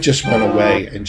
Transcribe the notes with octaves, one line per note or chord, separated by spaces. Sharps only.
A2 F3 G5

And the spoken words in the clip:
just went away and